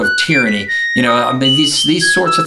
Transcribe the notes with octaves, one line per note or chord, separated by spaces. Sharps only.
F#6
D7
B6
A#6
D#6
F#7
G7
G#6
E6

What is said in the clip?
of tyranny. You know, I mean these these sorts of